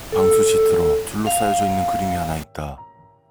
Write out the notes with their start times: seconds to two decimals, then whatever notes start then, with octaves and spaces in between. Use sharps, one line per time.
0.12 A4
1.27 F5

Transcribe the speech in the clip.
방수 시트로 둘러싸여져 있는 그림이 하나 있다.